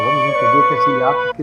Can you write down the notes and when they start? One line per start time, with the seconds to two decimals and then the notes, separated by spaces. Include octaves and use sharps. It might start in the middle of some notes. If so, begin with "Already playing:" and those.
Already playing: D5 C#6
0.28 C#5
0.35 B4
1.14 B5